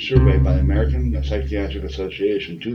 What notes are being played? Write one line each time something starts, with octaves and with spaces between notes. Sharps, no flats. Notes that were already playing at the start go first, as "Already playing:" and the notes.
C#2 C3